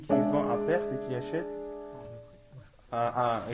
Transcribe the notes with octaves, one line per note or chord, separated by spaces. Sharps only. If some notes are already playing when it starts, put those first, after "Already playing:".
G#3 D4 G#4 D5 E5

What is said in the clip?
qui vend à perte et qui achète, à,